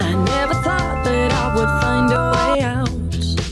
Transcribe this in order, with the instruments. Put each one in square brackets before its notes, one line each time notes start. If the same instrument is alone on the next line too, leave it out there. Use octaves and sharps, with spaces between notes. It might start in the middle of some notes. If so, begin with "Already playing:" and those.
[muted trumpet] C4 [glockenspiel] E6
[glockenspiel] E6
C7
[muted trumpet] C4 [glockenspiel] A6
[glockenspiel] C7
E7
[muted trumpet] D4 [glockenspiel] E7
[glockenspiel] F6
F6
F6
E7
F6
[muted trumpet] E4 [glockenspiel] E6
[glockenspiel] C6